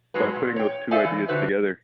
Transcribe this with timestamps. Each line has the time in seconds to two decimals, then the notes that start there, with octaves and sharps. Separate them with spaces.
0.14 A2 F#3 G#3 F#4 B4
0.36 A#2
0.56 C#5 G5
0.91 A4 C5 D5 E5 F5 G#5
1.05 E3
1.28 D3 F#4 B4 C5 E5